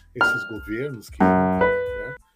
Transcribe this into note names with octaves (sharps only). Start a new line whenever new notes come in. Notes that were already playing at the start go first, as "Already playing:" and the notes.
F6
F#2
B4